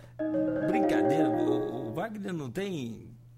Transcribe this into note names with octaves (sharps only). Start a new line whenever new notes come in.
D#4 D#5
C#5
C5
C#5
D#4 D#5
G4 G5
F4 F5
D#4 D#5
C#5
D#4 D#5
F4 F5
G#4